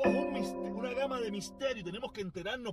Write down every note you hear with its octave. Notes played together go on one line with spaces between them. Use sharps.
G3 C4 F4 C#5 A6 D#7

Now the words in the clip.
bajo un una gama de misterio. Tenemos que enterarnos